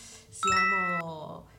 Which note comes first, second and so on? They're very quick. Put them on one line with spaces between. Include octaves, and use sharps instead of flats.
E6 E7 A#6 B6